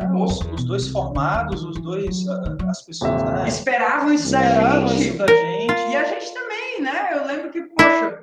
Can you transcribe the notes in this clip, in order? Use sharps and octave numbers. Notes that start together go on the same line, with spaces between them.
F#3
F2
E2
B2
C2
D3
D#2
D#3
E3
F#3
D#3
F#3
D#1 G#1 C3 E5
C2
A#4
F4
E4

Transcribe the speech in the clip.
e pouco. Os, os, dois formados, os dois, as pessoas, né? Esperavam isso Esperavam da gente. isso da gente. E a gente também, né? Eu lembro que, poxa,